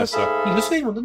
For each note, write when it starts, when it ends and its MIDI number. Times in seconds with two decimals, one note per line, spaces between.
0.13 0.68 44
0.13 0.68 57
0.13 0.68 68
0.13 0.68 69
0.13 0.68 77
0.13 0.68 83